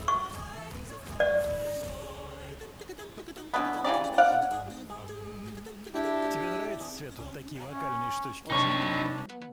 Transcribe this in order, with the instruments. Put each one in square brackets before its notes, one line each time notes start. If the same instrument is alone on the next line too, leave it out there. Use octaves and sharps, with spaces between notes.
[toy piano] C#6
D5
[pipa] D3 F#3 G#3 B3
C#3 E3 G4 D5
D5 F5 F#5
[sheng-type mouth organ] D4 E4 G4 G5
[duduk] C#4
[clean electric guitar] C3 C#5 [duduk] D4 [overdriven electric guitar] D#4 B4